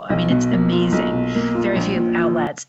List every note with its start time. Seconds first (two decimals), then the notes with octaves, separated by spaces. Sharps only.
0.10 B1
0.30 B2
0.51 A#3
0.72 F4
0.92 B1
1.13 B2
1.35 A#3
1.55 F4
1.76 A#1
1.96 A#2
2.18 F3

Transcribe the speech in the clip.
I mean, it's amazing, very few outlets.